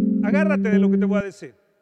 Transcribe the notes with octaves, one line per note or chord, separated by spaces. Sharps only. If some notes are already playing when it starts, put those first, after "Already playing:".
Already playing: G3 A3 C4
G3
G3